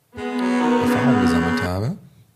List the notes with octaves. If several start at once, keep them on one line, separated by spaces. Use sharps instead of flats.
G#3 B3
F#3
D#3
C#3
C#3